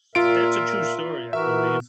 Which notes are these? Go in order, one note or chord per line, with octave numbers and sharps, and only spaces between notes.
A#2 F4 A#4 E5 D7
E3 F#4 A#4 E5